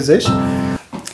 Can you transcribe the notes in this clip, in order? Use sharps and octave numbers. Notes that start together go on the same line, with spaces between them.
G1 F2 C3 G3 C4 E6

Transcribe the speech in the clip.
sich.